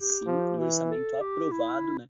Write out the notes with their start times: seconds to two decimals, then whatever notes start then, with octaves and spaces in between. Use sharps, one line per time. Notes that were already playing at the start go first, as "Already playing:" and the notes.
Already playing: G4
0.26 F3
0.58 E3
0.90 A4
1.20 G4
1.51 E4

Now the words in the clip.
cima do orçamento aprovado né,